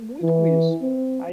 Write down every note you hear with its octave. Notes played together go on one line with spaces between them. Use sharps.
E3
C4